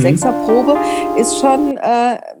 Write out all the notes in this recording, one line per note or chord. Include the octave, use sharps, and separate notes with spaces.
D4 F4
D#4 G4
F4 G#4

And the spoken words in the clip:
Sechserprobe ist schon äh,